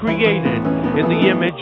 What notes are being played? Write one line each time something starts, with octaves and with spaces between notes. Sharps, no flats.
E3 E4
E3
A2 B3
E3 C#4
A2 B3
A3
E3 B3
A3
E3 B3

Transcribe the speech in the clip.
created in the image